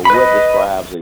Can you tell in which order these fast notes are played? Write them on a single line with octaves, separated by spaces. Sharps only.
B5 B4 D#5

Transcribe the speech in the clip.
what describes a